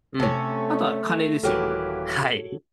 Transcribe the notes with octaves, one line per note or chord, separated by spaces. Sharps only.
C3 A3 C#4 A4 C#5
D#1 E3 A#3 F#4 G4 A4 B4 C#5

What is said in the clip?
うん。あとは金ですよね。はい。